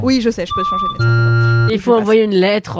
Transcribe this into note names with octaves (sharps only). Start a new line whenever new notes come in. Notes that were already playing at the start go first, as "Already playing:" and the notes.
D6
A#2 F6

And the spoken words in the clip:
Oui, je sais, je peux changer de médecin traitant. Mais il faut envoyer une lettre.